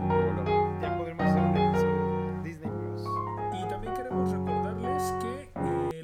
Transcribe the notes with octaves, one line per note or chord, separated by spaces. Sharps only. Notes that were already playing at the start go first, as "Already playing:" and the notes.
Already playing: F#2 D#3 F#3
A#4 A#5
G#4 G#5
F4 F5
F#2 D#3 F#3 D#4 D#5
F4 F5
G#4 G#5
A#4 A#5
G#2 F3
C#6
C6
A#5
G#4 G#5
F#5
G#4 G#5
F#4 F#5
F#2 C#3 F#3 F#4 F#5
G#4 G#5
F#4 F#5
F2 C#3 F3